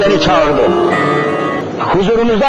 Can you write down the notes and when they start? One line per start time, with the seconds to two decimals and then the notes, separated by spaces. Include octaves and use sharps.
0.04 G2 D#3 D5
0.51 G4 G#4
0.64 F#3 F4 A4
0.90 D3 D#6 A#6 B6
1.28 C#4 F#4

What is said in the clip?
beni çağırdı. Huzurunuzda